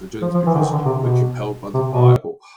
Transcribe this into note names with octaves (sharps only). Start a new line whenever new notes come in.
F3
F3
E3
D3
D#3
D3
C3
B2
C3
B2